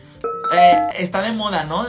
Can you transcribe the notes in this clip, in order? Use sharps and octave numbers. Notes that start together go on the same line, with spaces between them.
A#4
E6
F5
D#4